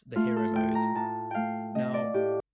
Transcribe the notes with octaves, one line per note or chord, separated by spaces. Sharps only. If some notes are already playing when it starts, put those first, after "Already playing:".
A3 F4
A4
A2 G5
A#5
A2 A5
A3 F5 G5
A3 D#5
D5
A2 G4